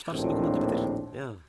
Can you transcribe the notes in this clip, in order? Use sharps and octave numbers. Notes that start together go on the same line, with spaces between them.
A#1 D#2 A2 C4 D4